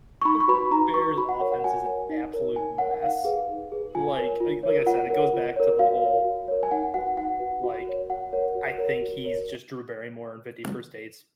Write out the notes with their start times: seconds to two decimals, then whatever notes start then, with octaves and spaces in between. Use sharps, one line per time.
0.22 C#6
0.25 D#4 B5
0.40 C#6
0.48 F#4 B4 B5
0.71 D#4 A#5
0.94 F#4 B4 C#6
1.17 F#4 B5
1.29 F#5
1.40 A#4 C#5
1.52 F#5
1.64 F#4 G#5
1.86 A#4 C#5
2.09 D#4
2.34 A#4 C#5
2.56 D#4 G#5
2.78 A#4 C#5 F#5
2.94 F#5
3.02 D#4 F5
3.25 G#4 B4
3.49 D#4
3.72 G#4 B4
3.95 F4 G#5
4.18 A#4 C#5
4.40 F4
4.63 A#4 C#5
4.86 F4 F#5
5.10 A#4 C#5
5.33 F4
5.56 A#4 C#5
5.79 F#4 F5
6.02 A#4 C#5
6.24 F#4
6.48 A#4 C#5
6.63 G#5
6.71 D#4 F#5
6.94 F#4 B4 F#5
7.17 D#4 F#5
7.39 F#4 B4
7.64 F#4
7.86 A#4 C#5
8.09 F#4 F#5
8.33 A#4 C#5
8.55 F#4
8.78 A#4 C#5
9.01 F#4
9.24 A#4 C#5